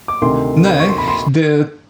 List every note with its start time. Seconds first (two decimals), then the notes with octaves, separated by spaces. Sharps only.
0.08 D6
0.22 D2 C3 D#3 C6
0.80 C#6
0.89 C6
0.98 B5
1.08 C6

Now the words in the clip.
Nej, det,